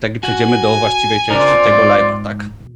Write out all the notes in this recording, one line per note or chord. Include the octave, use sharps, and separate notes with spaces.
F#4 F#5 G#5
C#3 C4 D4 F4 A#4 D5
G#2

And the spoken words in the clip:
Tak i przejdziemy do właściwej części tego live'a, tak?